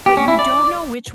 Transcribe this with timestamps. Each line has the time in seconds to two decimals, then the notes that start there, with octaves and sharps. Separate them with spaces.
0.06 G4
0.17 C#4
0.28 E4
0.39 D5